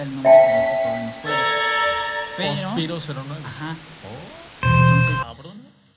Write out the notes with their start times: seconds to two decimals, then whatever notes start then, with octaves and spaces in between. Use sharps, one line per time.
0.25 C#4 E5 G5 A5 B6
1.26 A4 D5 A#5 G#6
4.63 D#1 B2 E3 C5